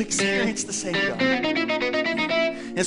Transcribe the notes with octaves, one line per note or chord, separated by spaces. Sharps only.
G3
G3
C4
B3
D#4
E4
D#4
B3
D#4
E4
D#4
E4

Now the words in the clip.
experience the same God. And